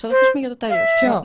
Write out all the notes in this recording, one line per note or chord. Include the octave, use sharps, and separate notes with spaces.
C5
F5
E5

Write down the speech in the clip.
Θα το αφήσουμε για το τέλος. Να,